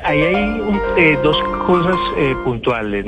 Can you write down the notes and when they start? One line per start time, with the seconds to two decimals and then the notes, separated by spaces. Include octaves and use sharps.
0.08 C5
0.21 D5
0.34 G2 F5
0.60 G3
0.73 A#4
0.84 G3 C5
0.94 A#4
1.13 F4 C5
1.32 C6
1.39 G2
1.53 D6
1.66 F4
1.73 D6
1.93 F4 C6
2.18 F4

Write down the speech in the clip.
ahí hay eh, dos cosas eh, puntuales,